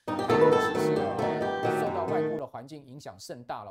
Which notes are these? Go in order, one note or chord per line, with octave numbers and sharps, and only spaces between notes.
G2 D#4
G4
D#3 F#3 A3 A4
B4
G2 A4
D#3 F#3 A3
G2 G4
D#3 F#3 A3 A4
G2 G4
D#3 F#3 A3
F#2
D#3 A3